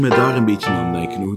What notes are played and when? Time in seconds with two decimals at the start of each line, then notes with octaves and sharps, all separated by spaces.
0.11 G3 A#3 F4 G4
0.63 A#2 A4 D5 F#5